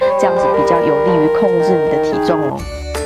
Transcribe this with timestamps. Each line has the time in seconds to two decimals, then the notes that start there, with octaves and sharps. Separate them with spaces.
0.01 G3 C5
0.11 C#5
0.20 C5
0.28 G#3
0.36 G3
0.45 F3
0.54 G3 A#4
1.07 F3
1.60 D#3
1.87 D#3
2.13 D#3 G#4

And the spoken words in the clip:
这样子比较有利于控制你的体重哦。